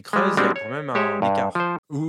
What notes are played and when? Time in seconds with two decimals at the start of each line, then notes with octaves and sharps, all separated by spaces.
0.13 G3 G#3
0.37 G3 G#3 C4 D4 F#4
0.56 C#5
0.95 G#3 G4 C#5 E5
1.22 G2
1.55 F3 C5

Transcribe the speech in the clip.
creuse, il y a quand même un écart. Oui,